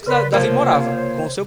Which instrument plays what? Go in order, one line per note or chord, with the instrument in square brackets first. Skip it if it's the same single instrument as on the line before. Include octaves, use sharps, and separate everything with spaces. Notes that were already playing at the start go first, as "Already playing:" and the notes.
[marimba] C#3 A#4 [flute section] B4 D5 C6
[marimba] C3 [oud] F3 A#3 [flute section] C5 C#5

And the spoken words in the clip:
que Davi morava, com o seu